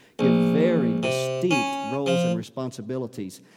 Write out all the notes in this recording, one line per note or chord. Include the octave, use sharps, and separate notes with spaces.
A#1
C3
C#4
F3